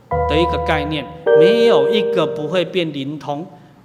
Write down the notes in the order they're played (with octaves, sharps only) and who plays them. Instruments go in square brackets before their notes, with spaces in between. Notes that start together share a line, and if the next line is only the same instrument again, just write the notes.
[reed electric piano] D#2 B4 F5 B5
G4 A#4 D5 G6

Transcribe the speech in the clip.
的一个概念，没有一个不会变灵通，